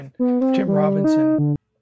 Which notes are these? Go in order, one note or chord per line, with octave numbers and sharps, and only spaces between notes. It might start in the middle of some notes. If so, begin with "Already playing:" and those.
B3
C4
G3
D#4
D3